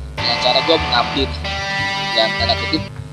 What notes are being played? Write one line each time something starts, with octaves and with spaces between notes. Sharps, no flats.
E2 D4
G3